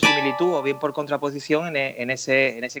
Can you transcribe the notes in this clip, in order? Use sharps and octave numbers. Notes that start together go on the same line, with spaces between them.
D5 G#5 A5 B5